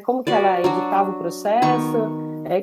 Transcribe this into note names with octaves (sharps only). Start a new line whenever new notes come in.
F#4 B4 D5
F#3 D4 F#4
D#3 B3 C#6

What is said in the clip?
como que ela editava o processo, é,